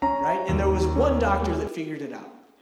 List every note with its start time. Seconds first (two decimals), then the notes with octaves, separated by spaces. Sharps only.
0.02 C#4 A#5
0.49 D#2
0.95 C#4
1.42 G#3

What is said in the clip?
right? And there was one doctor that figured it out,